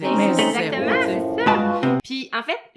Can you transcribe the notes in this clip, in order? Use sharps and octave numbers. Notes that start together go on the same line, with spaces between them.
C4 C#4 D#4
A3
F#2 A2 F3
G2 G#3 F4 F#4 B4 A5
C3 B3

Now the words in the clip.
Ben, elle c'est existe exactement, zéro, tu sais. c'est ça. Puis en fait,